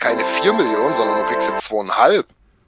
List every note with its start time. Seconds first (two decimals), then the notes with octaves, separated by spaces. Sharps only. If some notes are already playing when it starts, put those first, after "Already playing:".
0.01 G3 C4 E4 A4 C5